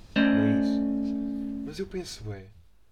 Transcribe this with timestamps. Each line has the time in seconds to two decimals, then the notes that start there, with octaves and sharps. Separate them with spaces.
0.16 A3 C#4 C5 D5 D#5